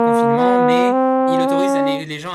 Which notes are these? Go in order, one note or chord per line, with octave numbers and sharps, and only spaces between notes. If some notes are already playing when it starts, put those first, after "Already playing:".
Already playing: A#3
B3
C4
C#4